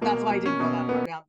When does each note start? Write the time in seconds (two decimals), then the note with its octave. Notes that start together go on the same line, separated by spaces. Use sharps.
0.01 B2 A#3
0.31 A#3
0.46 C#4
0.60 B2
0.89 A#3 B3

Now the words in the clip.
that's why I didn't go that far down.